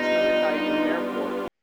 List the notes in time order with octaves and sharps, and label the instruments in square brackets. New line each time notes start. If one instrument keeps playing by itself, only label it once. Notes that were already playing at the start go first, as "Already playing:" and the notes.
Already playing: [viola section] G3 B3 D4 F4 [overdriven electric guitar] D#4